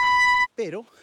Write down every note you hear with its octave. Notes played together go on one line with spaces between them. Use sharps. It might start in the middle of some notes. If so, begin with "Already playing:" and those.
Already playing: B5